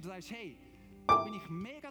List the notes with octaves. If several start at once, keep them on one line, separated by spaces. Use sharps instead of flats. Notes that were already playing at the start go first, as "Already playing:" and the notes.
D6